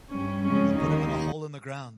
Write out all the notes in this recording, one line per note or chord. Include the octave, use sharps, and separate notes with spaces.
G2 G3 C#4
F2 C#3 G#3 C#4
D#2 D#3 A#3 D#4